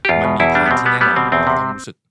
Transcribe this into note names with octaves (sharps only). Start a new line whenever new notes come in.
G4
E2 F4
B2
E2 E4
G3 D4
B3
B2 C4
G3 B3
G3 B3
B2 C4
E2 C4
C3